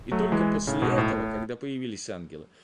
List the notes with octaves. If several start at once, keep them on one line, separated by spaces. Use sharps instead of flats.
F#3 A3
A3
E3 G#3
A2 C#3
G#2 B2
A2
A2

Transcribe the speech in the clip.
И только после этого, когда появились ангелы,